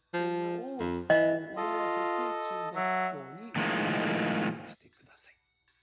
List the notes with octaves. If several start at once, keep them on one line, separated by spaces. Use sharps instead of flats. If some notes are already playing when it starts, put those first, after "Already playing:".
F3
F2
E3 D#5
F4 A4 D#5
F#3 E5
A2 D#3 F3 G#3 A#3